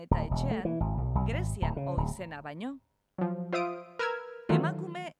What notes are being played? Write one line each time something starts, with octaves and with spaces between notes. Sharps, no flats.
D1
E1
A3
E3
G#1
B1
B1
G#1
D1
C#3
D1
F3 F#3
F4 C5 E5 F5 D#6 D7
A#4 B4 E6 F6 G#6
D#3 E3 F#3 A3 F4